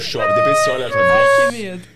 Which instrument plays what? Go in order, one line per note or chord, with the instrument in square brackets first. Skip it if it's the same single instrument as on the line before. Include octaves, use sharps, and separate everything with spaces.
[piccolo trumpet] D#5
C#5